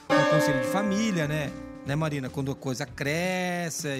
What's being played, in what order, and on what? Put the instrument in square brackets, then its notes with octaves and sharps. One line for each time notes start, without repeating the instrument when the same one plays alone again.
[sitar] C4 D4 C#5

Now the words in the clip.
um conselho de família, né? Né, Marina? Quando a coisa cresce.